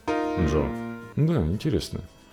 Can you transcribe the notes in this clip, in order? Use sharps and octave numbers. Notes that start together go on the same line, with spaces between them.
D#4 F4 A#4
A#2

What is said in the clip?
Джо. Да, интересно.